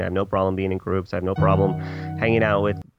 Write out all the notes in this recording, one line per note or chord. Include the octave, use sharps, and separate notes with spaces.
F#2 D#3 F#5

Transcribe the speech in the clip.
I have no problem being in groups. I have no problem hanging out with